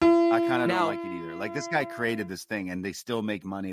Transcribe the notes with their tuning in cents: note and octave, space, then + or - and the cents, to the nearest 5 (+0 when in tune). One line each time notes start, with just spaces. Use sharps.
E4 +45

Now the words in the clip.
I kind of don't like it either. Like this guy created this thing and they still make money.